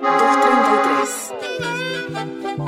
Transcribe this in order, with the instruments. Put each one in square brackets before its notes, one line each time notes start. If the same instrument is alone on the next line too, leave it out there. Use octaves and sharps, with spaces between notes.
[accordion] C4 C#4 G#4